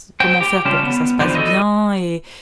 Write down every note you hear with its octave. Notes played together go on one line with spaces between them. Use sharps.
C5 G5
G4 G5
C#3 G3 C#4 F4 G4 A5
B3
E3 F3 B3 D4 G4 C5
F#4 A4 D#5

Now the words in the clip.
comment faire pour que ça se passe bien et,